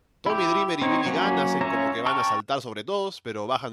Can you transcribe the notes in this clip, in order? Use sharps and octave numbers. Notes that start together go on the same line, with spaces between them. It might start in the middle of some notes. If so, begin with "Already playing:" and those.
E4 G4
C4 D#4 C#5
F#3 A#3 C#4
C#4 F4 C#5 E5 A#5
G5 A5 A#5 C#6 F6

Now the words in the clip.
Tommy Dreamer y Billy Gunn hacen como que van a saltar sobre todos, pero bajan